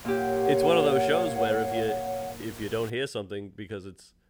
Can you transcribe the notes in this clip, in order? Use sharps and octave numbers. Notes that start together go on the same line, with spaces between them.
A#2 G4 C#5 F5 F#5